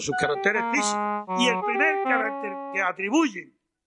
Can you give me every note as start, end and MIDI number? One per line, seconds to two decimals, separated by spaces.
0.12 0.28 78
0.34 0.48 67
0.55 0.72 58
0.76 1.19 56
1.29 1.59 54
1.61 1.72 68
1.74 2.00 67
2.05 2.22 60
2.24 2.82 61